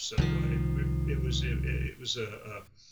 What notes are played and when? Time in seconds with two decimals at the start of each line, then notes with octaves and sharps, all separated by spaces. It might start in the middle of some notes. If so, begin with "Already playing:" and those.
0.18 C2 D#3 F3